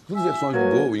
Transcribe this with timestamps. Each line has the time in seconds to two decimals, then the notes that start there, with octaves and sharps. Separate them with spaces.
0.15 E5 G#5
0.53 F#3 A#3 F#4 B4 G#5